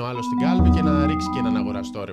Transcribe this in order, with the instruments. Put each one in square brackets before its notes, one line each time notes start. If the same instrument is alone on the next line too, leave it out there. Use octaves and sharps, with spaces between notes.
[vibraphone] B3
F#3
[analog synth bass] E2 [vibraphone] D#4
[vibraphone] D#4
G3
B3